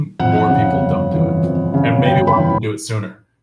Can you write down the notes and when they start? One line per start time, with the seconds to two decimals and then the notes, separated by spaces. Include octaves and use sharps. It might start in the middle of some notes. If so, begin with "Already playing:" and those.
0.20 F2 F#5
0.50 C#3
0.81 G1
1.12 E3
1.43 F2
1.74 C#3
2.04 G1 G5
2.27 B5
2.36 E3